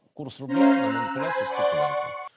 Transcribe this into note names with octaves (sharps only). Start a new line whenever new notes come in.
C#4 C5 F5 A#5 C6
A#5 E6 F#6
C5 G#5 B5
D5 F#5 C6 C#6
C#6